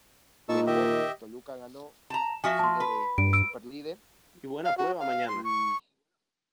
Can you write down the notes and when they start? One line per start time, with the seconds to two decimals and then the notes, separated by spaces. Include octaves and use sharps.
0.49 A#2 D#4 A5 C#6 E6
0.67 D#3 G4 D#5 E5
2.10 A5 A#5
2.44 F3 F#4 E5 G#5
2.59 A5 C6
2.80 B4
3.18 G2 D7
3.33 E6 D7
4.65 F5
4.78 F#4
5.00 F5
5.28 C6
5.44 C#6